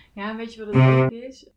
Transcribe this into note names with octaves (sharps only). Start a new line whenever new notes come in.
C3